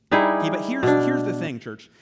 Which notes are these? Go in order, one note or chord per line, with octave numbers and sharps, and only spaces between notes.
G3 D#4 E4 G#4
B2 D4